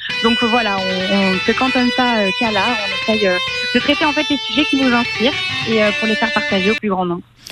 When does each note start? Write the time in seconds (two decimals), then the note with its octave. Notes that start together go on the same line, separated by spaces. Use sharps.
0.11 B4
0.78 B4
0.90 G4
1.01 F#4
1.12 E4
1.23 B4
1.34 A4
1.46 G4
1.56 A4
1.68 B4
1.79 B4
2.47 C5
2.58 B4
2.69 A4
2.80 B4
2.92 C5
3.02 C5
3.14 C5
3.48 B4
3.81 G4
3.93 G4
4.04 A4
4.83 G4
4.94 A4
5.05 A4
5.16 G4
5.34 F#4
5.50 C4
5.62 G4
5.73 F#4
5.83 D4
6.51 D4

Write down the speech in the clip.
Donc voilà, on ne se cantonne pas qu'à là, on essaye de traiter en fait les sujets qui nous inspirent et euh, pour les faire partager au plus grand nombre.